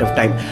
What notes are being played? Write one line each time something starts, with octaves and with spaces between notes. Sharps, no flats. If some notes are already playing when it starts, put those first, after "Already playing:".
A#2